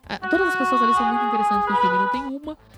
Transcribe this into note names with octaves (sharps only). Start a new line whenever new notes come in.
F#4
G#4
G#4
B4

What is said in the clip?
todas as pessoas ali são muito interessantes no filme. Não tem uma